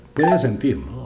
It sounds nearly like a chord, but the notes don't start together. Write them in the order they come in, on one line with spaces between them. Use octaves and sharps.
A6 G5 A5 E5